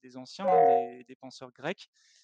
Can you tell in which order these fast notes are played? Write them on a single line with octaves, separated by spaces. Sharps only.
C#5 F#5 A#4 F5